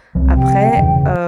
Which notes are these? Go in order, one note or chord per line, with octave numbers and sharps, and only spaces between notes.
C2 F3 G3 C4
C3 G5
E1 G2 C#3 E3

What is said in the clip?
Après,